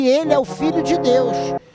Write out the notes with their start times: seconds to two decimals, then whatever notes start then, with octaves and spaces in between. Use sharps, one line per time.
0.23 C#3 F3
0.45 D#3 F#3
0.56 D#3 F#3
0.67 C#3 F3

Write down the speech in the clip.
ele é o Filho de Deus.